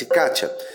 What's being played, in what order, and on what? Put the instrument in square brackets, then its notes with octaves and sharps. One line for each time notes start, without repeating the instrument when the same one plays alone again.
[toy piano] C5